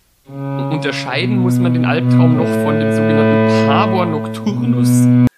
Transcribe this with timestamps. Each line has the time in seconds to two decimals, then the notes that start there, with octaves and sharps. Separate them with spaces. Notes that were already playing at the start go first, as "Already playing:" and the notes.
0.30 C#3
1.13 B2
1.96 B2
2.38 A2
4.46 B2